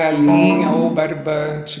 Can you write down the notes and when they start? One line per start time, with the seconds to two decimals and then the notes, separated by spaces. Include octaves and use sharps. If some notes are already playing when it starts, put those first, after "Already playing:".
0.11 D4
0.27 D#3 F#3 A#4 E5 G#5 A#5
0.50 A3 E4 F4 B5
0.65 F3 A#3 C4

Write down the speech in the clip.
a linha ou barbante